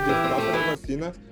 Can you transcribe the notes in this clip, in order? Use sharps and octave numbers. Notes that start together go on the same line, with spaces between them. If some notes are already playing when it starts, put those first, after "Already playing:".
Already playing: G4
E3
C4
A3 G4
E3 E4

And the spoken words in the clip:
de eficácia da vacina